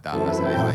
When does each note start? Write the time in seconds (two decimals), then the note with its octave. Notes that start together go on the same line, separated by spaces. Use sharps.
0.12 F#2 E3 A3 C4 E4 A4
0.29 B4
0.46 G5